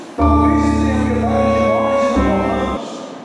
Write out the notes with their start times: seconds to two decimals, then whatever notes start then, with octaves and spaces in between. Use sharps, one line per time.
0.19 D#2 A2 D4 D6
1.27 C#5
2.15 C2 G#2 G3 C4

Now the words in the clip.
Talvez ele tenha piedade de nós e não morramos.